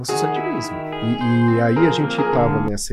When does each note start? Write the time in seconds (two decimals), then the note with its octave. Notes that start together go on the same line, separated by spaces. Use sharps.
0.08 D#3 F#4 G#4
0.36 E4
0.64 D#3
0.92 G#4
1.21 C5
1.48 C4
1.76 F3 G#4 A#4
2.04 A#3
2.18 G#4 A#4
2.32 D3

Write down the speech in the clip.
o associativismo. E, e aí a gente estava nessa